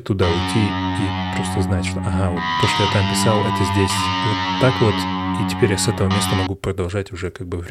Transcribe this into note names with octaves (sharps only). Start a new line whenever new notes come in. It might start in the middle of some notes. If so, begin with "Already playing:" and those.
F#2
E2
G#2
G2
G2
F#2
F#2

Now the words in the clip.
туда уйти и просто знать, что ага, вот то, что я там писал, это здесь вот так вот, и теперь я с этого места могу продолжать уже как бы в